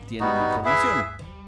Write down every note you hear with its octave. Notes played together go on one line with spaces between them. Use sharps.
G3 B3 D#4 F#4
E4 G#4 B4 E5